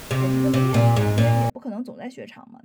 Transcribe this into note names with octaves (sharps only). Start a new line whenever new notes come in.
C3
C3
A#2
G#2
A#2